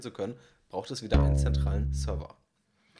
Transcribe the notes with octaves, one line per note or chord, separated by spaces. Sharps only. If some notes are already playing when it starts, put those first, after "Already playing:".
C#2